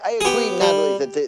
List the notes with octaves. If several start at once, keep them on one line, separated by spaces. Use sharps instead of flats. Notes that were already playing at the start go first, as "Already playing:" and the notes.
G#4
B3 G4
G3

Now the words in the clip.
I agree, Natalie, that the,